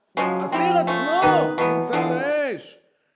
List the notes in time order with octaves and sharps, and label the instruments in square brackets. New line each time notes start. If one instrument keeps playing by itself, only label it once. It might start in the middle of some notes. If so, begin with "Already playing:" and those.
[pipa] C#3 F3 G#3 [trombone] F#3
[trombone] F3 [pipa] C4 E4 G4
[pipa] A3 C#4 F4
[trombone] D#3 [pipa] B3 D#4 G#4 B4
[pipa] B2 F#3 B3 [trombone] E3
[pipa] D3 F3 G#3 [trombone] E3